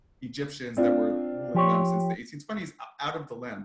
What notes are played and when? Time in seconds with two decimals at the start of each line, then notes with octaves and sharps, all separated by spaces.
0.77 C4 D4 F4
1.55 F3 G4 C#5